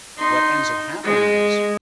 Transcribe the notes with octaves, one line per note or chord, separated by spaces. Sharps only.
D#4 C6
G#3